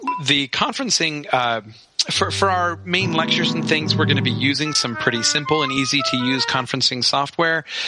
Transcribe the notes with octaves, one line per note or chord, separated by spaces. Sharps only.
B5
G2
B2 D#3 E3 G3 A3 B3
A2 D3 D#3 F#3 G3
A4
D#4
D4
C6
D#6
E5
B4
A#4